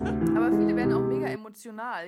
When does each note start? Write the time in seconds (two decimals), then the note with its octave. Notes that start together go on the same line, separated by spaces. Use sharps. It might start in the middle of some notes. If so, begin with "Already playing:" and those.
Already playing: D2 C3
0.21 E3
0.52 G#3
0.83 C3